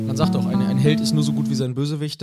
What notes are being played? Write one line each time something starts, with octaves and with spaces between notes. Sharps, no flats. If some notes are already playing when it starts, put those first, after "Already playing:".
Already playing: A2
F#3
G3
A3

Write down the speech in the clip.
Man sagt auch, ein, ein Held ist nur so gut wie sein Bösewicht.